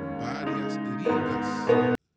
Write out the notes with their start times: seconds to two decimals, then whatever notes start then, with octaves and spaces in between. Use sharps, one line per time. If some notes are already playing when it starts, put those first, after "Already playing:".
Already playing: D#2 D#3 G#3 C#4
0.43 C#3 G#3 D#4
1.05 G#2 D#3 B3 D#4
1.67 B2 B3 D#4